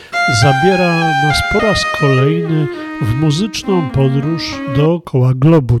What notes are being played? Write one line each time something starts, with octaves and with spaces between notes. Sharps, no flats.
F5
G5
G#5
G5
F5
D#5
G#4
F4
D#4
C4
A#3
D#4
C#4